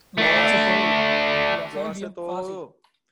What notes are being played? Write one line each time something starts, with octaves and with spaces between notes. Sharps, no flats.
A3 D4